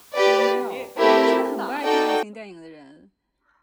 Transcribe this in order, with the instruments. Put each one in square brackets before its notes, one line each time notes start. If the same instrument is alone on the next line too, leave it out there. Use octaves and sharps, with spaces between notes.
[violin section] G4 B4 D5
A3 C4 E4 G4 A#4
D#4 F#4 A4 D5 G5